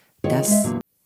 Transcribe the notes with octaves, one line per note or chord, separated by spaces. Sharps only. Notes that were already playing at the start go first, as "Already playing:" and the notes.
D#3 F4 G#4 C#5
G#3 E5
E2 A#2 D3 F#3